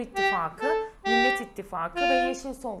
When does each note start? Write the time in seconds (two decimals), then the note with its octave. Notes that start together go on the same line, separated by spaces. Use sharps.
0.15 G4
0.60 A4
1.05 G4
1.95 F4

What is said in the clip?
İttifakı, Millet İttifakı ve Yeşil Sol